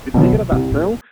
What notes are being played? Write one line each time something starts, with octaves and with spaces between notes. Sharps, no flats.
B2 D3 F#3
C3
C2 B2
A#2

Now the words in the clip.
degradação